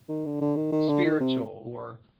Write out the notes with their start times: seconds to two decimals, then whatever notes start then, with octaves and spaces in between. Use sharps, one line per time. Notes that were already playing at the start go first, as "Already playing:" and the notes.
0.09 D#3
0.26 D3
0.41 D3
0.57 D#3
0.72 D#3
0.88 D3
1.05 D#3
1.20 C3